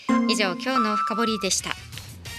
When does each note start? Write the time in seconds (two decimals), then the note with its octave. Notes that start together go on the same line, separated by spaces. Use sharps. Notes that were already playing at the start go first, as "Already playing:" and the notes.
0.09 A#3 C4 C6
0.76 D6 E6